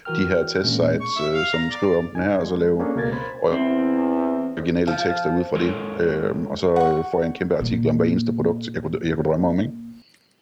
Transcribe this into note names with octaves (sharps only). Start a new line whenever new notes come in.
E3 F#4 A#4 G5 F6
A#2 G#3 A#3 C#4 D4
C#6
E5
F5
A#5
D5
C2 D#4 G#5
F3 G#3
A#3 C#4 D4 G#4 A4
C#2 B2 A#3 A#4 G#6 A6
C5 B5
E2 C4 E4
F3
G#3 F4 A4 A#4 C#5
F#5 C#6
A#2 A#3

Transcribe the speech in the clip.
de her testsites, øh, som skriver om den her, og så lave originale tekster ud fra det, øh, og så øh, får jeg en kæmpe artikel om hver eneste produkt, jeg kunne, jeg kunne drømme om, ikke?